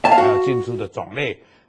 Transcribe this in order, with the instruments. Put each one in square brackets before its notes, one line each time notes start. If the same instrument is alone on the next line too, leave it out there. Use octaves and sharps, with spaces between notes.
[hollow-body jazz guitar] A5
F5
F#4